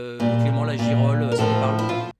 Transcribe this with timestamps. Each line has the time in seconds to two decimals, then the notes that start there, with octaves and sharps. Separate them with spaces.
0.20 A#2 G3
0.79 A#2 G3
1.32 A#4
1.38 A2 F3 A4
1.79 E4
1.89 F4